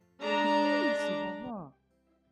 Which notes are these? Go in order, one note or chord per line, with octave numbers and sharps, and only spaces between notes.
G#3 D4 A#5